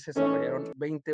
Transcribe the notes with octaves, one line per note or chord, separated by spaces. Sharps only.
E3 A3 C#4 D#4 A4